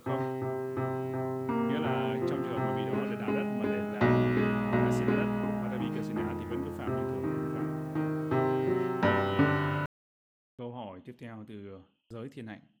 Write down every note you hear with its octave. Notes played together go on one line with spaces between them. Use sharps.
C3
C3
C3
C3
A#3
C3
F3
C3
G#3
G#3
G#3
B1
G#3
B1
G#3
G#3
D#3
F2
F2
C3
D#3
D#3
D#3
C3
F#3
G2
D3